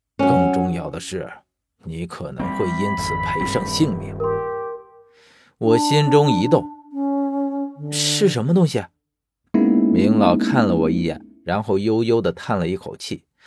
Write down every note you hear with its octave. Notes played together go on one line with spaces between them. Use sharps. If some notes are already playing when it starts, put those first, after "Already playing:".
F#3 C#4
G3 A#3 C4 B5
G#1 F2
D#1 G2 C4
G4 A#4 C6
D4
C#4
D3
G#3 A#3 B3 C#4 D#4 E4